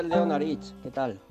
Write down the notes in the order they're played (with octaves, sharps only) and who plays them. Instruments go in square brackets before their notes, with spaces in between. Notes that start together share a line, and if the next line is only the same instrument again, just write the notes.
[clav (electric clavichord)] G3 F5 A5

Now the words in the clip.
el León Aritz, ¿qué tal?